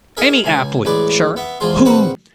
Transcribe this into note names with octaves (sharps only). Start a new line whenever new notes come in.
D#4 G#4 A#4 E5
C#2 G#5
A1 G#3 B4 D5
B3 E5
E2 F3 G#3 F4 C6
A#1 C4 B4 F#5 A#5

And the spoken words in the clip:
any athlete Sure. who